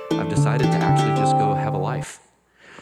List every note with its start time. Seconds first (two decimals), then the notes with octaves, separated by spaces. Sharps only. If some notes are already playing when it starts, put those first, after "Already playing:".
Already playing: A4 C5 D5
0.11 E3 A3 D4
0.37 D3
0.59 E3 D4 G4 A4
0.72 G4
0.81 E4 A4
0.89 D3
0.98 D4 G4
1.16 C4